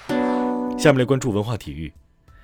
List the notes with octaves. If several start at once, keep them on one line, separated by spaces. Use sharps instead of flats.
F#3 B3 D4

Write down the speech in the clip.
下面来关注文化体育。